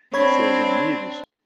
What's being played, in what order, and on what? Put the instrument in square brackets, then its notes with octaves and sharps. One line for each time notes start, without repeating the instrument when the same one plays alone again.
[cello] C4 [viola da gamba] D4 [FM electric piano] C#5 B5 G#6